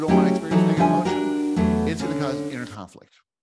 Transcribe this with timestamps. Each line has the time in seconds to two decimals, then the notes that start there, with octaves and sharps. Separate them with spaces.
0.08 F#3 G#3 A3 C#4 E4 G4
0.51 E3 F#3 D#4 A4
0.77 D3 F3 G3 C#4 E5 G#5
1.05 D4 F#4 G4 A#4
1.56 E2 F#3 A3
2.00 D3 C#4